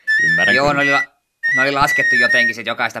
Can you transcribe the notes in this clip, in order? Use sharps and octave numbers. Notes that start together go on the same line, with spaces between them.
A6
A#6
A6
A#6
A6
B6
A#6
B6
B6
A#6
A6
A#6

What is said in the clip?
ymmärrän. Joo, ne oli, ne oli laskettu jotenkin, että jokaista